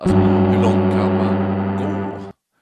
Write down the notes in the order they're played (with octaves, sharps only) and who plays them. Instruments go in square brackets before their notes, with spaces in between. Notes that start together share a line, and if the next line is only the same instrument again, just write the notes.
[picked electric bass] G2 F#3